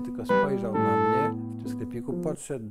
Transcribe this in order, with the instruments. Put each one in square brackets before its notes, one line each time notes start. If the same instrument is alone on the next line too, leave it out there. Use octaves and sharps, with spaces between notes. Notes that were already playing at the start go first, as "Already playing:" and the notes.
Already playing: [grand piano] B3
[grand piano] G3 [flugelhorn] B4
[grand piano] A2 [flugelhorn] A4
[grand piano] B3
B3
F3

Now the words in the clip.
tylko spojrzał na mnie w tym sklepiku, podszedł